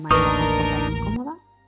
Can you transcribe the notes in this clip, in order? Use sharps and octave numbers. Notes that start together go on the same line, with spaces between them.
A1 D#2 D4 D#4 A#4 B4 C#6 D#6